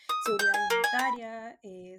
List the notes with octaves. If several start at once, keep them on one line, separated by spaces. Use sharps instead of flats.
D#6
E6
G6
G#5
A#3
G#5
B5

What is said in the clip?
Seguridad alimentaria,